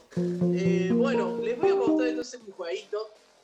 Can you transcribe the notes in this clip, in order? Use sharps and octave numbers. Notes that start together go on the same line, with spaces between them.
F3
F3
F3
A#3
A#4
A#4
G4
D#4